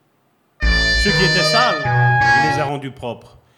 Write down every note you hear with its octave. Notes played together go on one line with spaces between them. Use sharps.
A1 D5
D#3 B4
D#5
B2 G#5
A#2 C#4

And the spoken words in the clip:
Ceux qui étaient sales, il les a rendus propres.